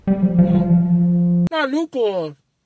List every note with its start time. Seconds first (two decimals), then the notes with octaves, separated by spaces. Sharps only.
0.07 G3
0.23 F3
0.39 F3
0.55 F3